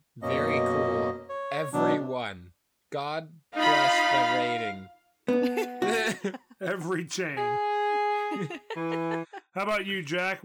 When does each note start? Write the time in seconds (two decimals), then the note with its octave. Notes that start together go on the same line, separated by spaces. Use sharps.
0.22 F#2 B2 A#3 C#4 D#5
1.29 C#5
1.73 B2 F#3 D4
3.55 D#4 F4 F5 B5
5.28 B3
5.82 F#4
7.38 G#4
8.77 E3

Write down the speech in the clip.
Very cool. Everyone. God bless the rating. Every chain. How about you, Jack?